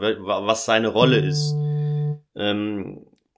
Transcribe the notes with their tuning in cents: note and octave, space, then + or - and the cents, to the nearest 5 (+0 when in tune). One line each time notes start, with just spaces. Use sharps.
D3 +15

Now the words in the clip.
was seine Rolle ist, ähm,